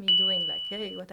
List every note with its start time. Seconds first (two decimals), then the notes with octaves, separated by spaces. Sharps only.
0.08 F#7